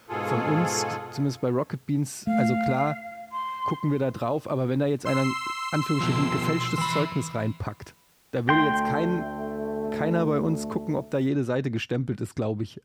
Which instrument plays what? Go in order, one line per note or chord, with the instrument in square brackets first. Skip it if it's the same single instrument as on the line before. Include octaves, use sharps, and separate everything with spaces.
[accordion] G#2 B2 F4 G#4 A4
[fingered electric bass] A3 [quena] F5
[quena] C6
[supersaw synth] C6 E6 C7
[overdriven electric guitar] B2 F3
E3 B5
[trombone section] D2 A3 [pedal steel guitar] G5 C6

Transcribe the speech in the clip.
von uns, zumindest bei Rocket Beans, also klar, gucken wir da drauf, aber wenn da jetzt einer, Anführungsstrichen, gefälschtes Zeugnis reinpackt, da würde jetzt kein keiner bei uns gucken, ob da jede Seite gestempelt ist, glaube ich.